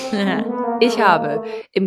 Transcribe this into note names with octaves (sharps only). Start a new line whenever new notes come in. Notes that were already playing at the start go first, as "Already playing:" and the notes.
Already playing: C4
G#3
A3
A#3
B3
A#3
A#3
A3
G#3
A#3
A3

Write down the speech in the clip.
Ich habe im